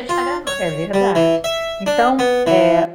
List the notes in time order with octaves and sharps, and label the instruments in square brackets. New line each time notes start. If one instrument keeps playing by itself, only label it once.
[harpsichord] F4
C#5
G3
E3
E5
D4
B3
E3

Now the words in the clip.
gente está gravando. É verdade. Então, é,